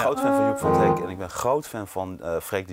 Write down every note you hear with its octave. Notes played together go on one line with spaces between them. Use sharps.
C4
C#4
F2 D#3 G#3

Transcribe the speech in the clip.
groot fan van Joep van Teck en ik ben groot fan van eh Freek de